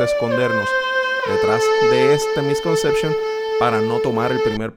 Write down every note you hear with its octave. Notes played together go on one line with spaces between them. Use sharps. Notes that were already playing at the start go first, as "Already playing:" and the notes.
Already playing: D5
C5
A4
A4
A4
A4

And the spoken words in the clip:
escondernos detrás de este misconception para no tomar el primer